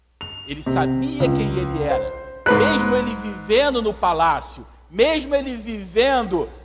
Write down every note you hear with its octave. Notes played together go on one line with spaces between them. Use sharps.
F7
C3
C#2
C5
G#2 B4 F#6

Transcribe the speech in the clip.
Ele sabia quem ele era, mesmo ele vivendo no palácio, mesmo ele vivendo